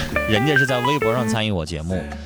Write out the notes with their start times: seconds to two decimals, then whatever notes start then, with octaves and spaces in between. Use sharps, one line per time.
0.16 D5
0.36 G4
0.56 G6
0.69 G#4
0.85 B5
1.02 A4
1.17 A3